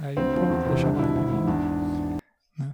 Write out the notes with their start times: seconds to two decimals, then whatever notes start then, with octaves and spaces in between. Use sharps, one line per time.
0.17 D2 C4
0.33 D3 F3
0.50 E2
0.66 C3 E3
0.82 C2 D4
0.99 B2 E4
1.15 G#1
1.32 G#2 E3
1.47 E2 D4